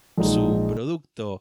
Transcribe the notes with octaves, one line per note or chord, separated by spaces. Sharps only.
A#1 A#2 G#3 D#4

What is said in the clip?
su